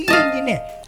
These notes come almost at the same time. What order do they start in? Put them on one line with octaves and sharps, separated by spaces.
A5 D#5 F5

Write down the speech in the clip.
遠にね